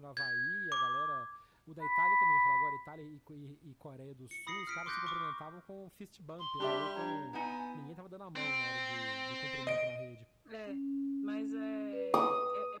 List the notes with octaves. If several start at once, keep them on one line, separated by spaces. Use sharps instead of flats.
G#6
D6
B5
C#7
B5 D#6 A#6 C7 C#7
F6 B6 D7
C6 D6 F#6 G6 A#6
C#6 D6
C6
G3 D4 G4 E5
D4 C#5 A#5
B3 D#4 E4 G#5
C4
D#5 D7
C#4
B4
D#6